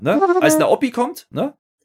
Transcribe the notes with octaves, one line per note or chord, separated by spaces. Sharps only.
D4
G4
F4
F#4
D#4